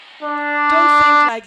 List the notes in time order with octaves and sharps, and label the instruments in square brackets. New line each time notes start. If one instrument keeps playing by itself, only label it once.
[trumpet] D4